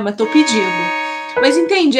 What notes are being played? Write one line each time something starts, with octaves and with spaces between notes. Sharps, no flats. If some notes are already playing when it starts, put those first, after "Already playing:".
D#4 C#5
B4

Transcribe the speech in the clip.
Mas tô pedindo. Mas entende,